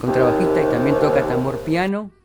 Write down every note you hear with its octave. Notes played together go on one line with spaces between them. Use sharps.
D#2 C3